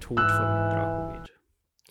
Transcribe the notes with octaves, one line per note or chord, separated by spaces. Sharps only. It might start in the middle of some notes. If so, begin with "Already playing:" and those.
G#2 E3 E6 F#6